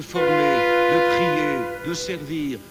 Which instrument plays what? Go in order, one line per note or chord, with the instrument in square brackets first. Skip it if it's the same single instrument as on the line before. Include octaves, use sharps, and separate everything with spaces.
[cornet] F4 [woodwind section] B4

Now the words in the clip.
former, de prier, de servir